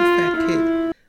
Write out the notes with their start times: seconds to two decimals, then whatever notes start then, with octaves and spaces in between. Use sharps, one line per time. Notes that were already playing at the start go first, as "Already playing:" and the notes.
Already playing: F4
0.36 E4